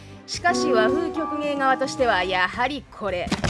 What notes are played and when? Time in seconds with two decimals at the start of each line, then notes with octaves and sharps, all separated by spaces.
0.49 B3 C#4 F#4
1.14 D#4 G#5 D6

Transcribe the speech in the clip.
しかし和風曲芸側としてはやはりこれ。